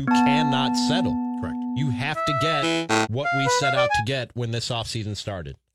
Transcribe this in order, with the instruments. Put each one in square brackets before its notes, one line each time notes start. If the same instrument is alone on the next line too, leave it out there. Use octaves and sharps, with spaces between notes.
[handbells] B3 A5
[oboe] E5
[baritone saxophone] E3
A2
[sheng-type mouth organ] F5
B4
F5
D5
G#5